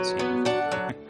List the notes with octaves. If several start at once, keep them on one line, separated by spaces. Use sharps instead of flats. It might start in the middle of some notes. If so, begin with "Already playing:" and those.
Already playing: F#3
B3
D4 F#5
F#3